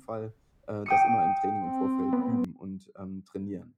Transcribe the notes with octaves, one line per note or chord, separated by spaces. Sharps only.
G5 D#6 C#7
C4
B3